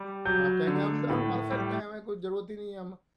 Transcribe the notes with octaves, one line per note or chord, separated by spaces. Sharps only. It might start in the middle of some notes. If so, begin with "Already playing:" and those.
Already playing: G3
F#3 G6
D3
A2
G3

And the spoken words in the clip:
और आप कहेंगे हम हम परफेक्ट हैं हमें कोई ज़रूरत ही नहीं है हम